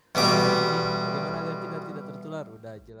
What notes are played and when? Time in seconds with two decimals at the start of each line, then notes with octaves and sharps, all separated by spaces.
0.15 A1 B2 G3 D6